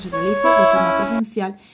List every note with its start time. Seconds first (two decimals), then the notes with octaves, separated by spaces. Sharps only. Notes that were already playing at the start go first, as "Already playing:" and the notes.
0.13 C#5
0.44 E4
0.75 C#4